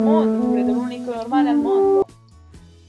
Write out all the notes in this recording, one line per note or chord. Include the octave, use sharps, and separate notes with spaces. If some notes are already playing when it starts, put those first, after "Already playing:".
Already playing: A3
B3
D4
D4
G4